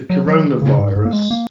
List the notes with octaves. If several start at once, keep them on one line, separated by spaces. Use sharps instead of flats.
F#3
F#3
D#3
C#3
G#2
G#2
A#3
G#3
A#3